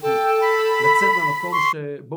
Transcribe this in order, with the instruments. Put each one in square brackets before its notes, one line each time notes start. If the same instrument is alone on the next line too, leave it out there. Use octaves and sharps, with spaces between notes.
[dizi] A4 [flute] G5
[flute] B5
[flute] C6 [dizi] C#6